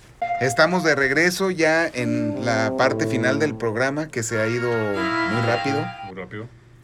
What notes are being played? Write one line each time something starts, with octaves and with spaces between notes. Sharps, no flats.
F5
D4
C3
A2
A#3 C#5 F6
D#3 A#3 E4 F5
G5